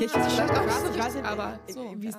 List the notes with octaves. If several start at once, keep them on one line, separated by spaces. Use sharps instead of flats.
E2 B2 D#4 E4 B4 D#7
D#1 E4 G#4 A#4 D5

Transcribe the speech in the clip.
Ja, ich finde das schon vielleicht auch nicht krass. so ich weiß nicht, aber äh, so, wie ja.